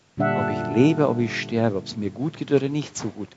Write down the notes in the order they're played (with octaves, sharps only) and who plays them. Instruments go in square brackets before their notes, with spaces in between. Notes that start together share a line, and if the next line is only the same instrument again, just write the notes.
[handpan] A#2 D3 G3 D4 E5 F#5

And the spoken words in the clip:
Ob ich lebe, ob ich sterbe, ob es mir gut geht oder nicht so gut